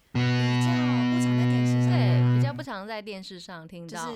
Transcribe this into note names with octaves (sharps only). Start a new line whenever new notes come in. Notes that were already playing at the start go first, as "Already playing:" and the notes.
B2 B3